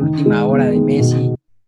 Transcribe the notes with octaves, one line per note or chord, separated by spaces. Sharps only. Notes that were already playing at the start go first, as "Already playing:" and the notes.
D#3
G#3
B3
D#3
B2